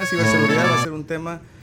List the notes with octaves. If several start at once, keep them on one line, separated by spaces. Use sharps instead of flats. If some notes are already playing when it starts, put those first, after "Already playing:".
Already playing: C#5
A2
B2 A4
C#5
D5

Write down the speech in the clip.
de ciberseguridad va a ser un tema